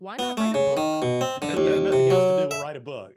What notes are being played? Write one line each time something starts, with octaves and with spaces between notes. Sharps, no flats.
B3
A3
C#3
D#3
B2
C4
D3
D#2
C3
F#3
E5